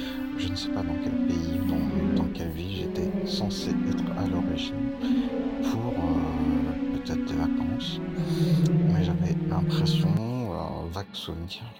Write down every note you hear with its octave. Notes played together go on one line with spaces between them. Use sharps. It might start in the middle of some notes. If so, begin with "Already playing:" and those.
Already playing: C4 D4
B3 C#4
B3 C#4
F#3 G#3
F3 G3
F#3 G#3
F3 G3
F3 G3
B3 C#4
B3 C#4
B3 C#4
A#3 C4
A3 B3
B3 C#4
C4 D4
B3 C#4
E3 F#3
D#3 F3
D3 E3
D3 E3
D#3 F3